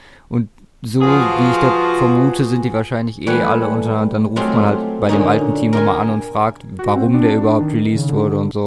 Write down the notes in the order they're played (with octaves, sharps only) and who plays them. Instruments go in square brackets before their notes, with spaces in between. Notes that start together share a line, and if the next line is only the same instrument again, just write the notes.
[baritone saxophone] F3 [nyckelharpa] F4 [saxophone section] F#4 B4 [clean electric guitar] G#4
[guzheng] E3 G3 A3 B4 F#5 G#5
F#3 G#3 A3 C4 F4 G4
A#2 D3 C#4 D#4
A#4 G5 G#5
[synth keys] F#4
C4
D4
D#3
C#3
D3